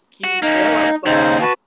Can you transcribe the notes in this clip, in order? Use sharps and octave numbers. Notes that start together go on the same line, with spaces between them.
F#4
A#3 C#4 D#4
D#2 C#3 D#4 C5
F#4 B4 A5